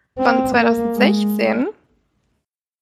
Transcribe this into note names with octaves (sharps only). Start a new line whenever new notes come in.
C4
A#3
G#3